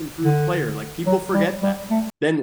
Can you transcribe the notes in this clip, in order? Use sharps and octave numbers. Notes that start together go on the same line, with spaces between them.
D3
F#3
G3
G3
A3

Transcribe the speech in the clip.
improved player. Like people forget that. Then